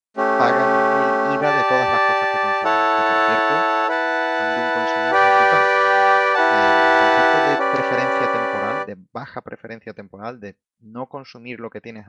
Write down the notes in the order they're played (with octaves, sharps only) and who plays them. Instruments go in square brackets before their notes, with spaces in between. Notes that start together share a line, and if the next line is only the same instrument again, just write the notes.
[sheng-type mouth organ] A3 C#4 G4
G4 D5 A5
E4 A4 C#5 F#5 A5
E4 B4 F#5 A5
G4 B4 D5 G5
E4 G4 B4 F#5 A5
C#4 G4 B4 D5